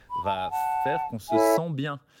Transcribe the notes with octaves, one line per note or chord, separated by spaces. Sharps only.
B5
A5
G#5
F#5 A5
E4 A4 C#5 E5 G#5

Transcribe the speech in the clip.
va faire qu'on se sent bien.